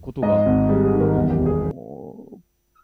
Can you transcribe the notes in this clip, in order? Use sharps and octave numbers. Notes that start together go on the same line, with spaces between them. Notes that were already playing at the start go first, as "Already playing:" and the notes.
G#2 D#5
G#1
G3 G#4
G#4
D#3
A#4
E2
G4
E1
G#4